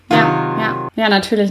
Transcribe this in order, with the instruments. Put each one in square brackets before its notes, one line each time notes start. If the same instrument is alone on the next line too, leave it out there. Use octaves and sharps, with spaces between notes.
[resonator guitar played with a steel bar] C3 D#3 F#3 F4